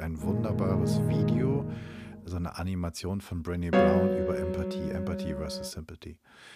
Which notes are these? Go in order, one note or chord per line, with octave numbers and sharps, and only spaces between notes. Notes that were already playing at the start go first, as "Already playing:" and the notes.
F#1 A#2 D#3 G#3
F#3 G3 B3 C#5 F5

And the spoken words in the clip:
ein wunderbares Video, so eine Animation von Brené Brown über Empathie, Empathy versus Sympathy.